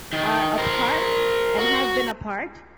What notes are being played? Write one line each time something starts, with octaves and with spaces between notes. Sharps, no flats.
D#3
A#4 C5
F#4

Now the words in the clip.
are a part and have been a part